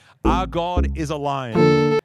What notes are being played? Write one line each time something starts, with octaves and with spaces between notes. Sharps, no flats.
A1 C3
C#2
D3 F3 A#3 A4